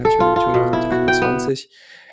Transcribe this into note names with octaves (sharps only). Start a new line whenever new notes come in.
A4
F4
F4
B2
E4
F#4
G5
B3